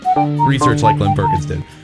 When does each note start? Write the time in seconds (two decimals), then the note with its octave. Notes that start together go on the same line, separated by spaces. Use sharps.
0.05 F#5
0.16 D3 G5
0.39 A#5
0.61 D3 C6
0.84 A5
1.06 G5
1.22 A#5
1.28 A5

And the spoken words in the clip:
Research like Glen Perkins did.